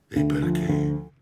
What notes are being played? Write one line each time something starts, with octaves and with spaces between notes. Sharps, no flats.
D2
F3
D2